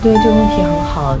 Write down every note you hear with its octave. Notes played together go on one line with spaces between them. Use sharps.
D4 A5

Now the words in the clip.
对，这个问题很好。